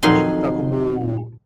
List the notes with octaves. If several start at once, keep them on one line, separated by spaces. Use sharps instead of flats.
F2 D#3 F#3 D#4 F#4 C6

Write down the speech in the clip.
Acho que tá como.